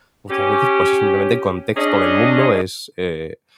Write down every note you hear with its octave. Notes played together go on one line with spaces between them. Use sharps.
C#4 G4
C#4 D4 G#4 D#5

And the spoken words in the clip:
Muchas veces, pues es simplemente contexto del mundo, es, eh,